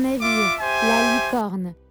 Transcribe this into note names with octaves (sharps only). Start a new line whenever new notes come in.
F4 E5 D6
G4 C5 E5 G#5